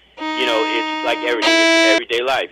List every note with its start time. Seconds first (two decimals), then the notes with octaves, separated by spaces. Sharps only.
0.20 D#4
1.42 E4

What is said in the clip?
you know, it's like everything. It's everyday life.